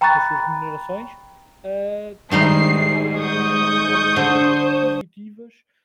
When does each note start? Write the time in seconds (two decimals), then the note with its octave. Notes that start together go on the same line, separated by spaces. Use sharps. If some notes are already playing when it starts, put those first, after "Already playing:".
0.01 G5 A#5 B5 C#6 F#6 A6
2.31 G#2 D#3 G3 D#4 C7
3.17 C#6 D#6 G6
4.16 D3 C5